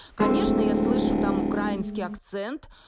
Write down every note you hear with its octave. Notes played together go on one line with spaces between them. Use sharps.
D1 G#3 A3 C4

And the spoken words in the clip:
Конечно, я слышу там украинский акцент.